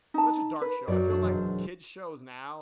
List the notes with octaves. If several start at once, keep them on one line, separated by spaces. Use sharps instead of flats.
D#4 A5
B4
F#2 C#4 F#4 C#5 D5
D4
E1 C5